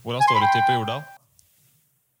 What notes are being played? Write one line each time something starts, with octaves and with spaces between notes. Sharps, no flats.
G#5
C6
B5
G5